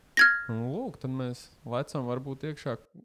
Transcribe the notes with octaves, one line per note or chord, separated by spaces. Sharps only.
F6 G#6 A#6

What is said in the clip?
Un, lūk, tad mēs lecam varbūt iekšā